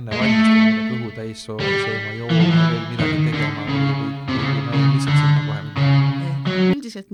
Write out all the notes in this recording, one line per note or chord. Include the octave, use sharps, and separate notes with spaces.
G#3
A3
G3
E3
F3
E3
D#3
D3
C#3
C3
C#3
C#3
D3
C#3
F#3